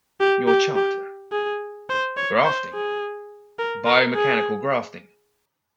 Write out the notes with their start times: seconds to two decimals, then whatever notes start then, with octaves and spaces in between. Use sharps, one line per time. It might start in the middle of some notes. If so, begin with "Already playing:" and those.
0.20 G4
0.48 G4
0.76 G4
1.32 G#4
1.89 C5
2.17 C#5
2.45 C5
2.74 G#4
3.59 A#4
3.86 A#4
4.15 G#4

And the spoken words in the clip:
Your charter. Grafting. Biomechanical grafting.